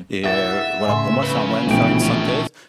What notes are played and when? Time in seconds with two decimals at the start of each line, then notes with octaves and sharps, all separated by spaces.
0.24 E4 E5 F#5 A6
0.86 A2 C#3 G#5 C6
1.22 C#3 E3 F3 A#3 B4
1.67 A#1 B2 E3 A3 B3 E4 G5 D7
2.03 C#4 A4